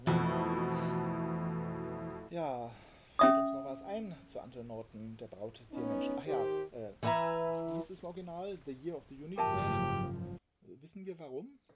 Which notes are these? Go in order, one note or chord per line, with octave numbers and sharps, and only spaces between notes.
F2 B2 E3 A3 E4 F#4
C#4 E5 D#6
B3 C#4 D#4
D#3 G4 C5
E3 E4 B4 E5 G#5 A#5
F#1 G#2 F3 G4 A#4 E5 A5